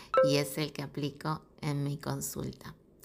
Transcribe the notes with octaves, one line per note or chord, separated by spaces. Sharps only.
C5 E6